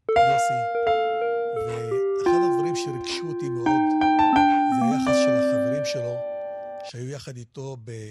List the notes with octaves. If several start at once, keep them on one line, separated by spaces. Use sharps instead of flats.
A4
A#4 F5
A#4
A4 F5
A#4
A4
G4
F4 G5
D#4 G5
G5
A5
C4
D4 G5
C4
A#3
C4
D5